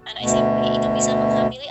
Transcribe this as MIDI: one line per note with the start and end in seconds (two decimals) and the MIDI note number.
0.19 1.47 38
0.19 1.47 47